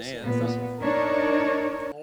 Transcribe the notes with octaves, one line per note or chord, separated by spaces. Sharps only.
A#2 B3
D4 D#4 A#4 C#5